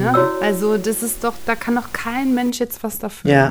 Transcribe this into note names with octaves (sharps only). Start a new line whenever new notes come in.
E4 F#4 C#5 D5 E6